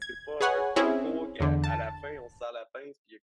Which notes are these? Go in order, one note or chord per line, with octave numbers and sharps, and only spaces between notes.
G#6
G#4 B4 C#5 F#5 G#5
C4 C#4 E4 G#4
E2 D3
A5